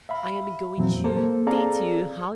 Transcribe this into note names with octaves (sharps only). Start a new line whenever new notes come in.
E5 F5 B5
F2 A#2 E3 F#3 C4
A#3 A4 C5
C4 G#4 A4 D5 F5 A#5